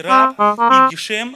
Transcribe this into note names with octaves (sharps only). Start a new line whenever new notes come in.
C4
G#3
A#3
C4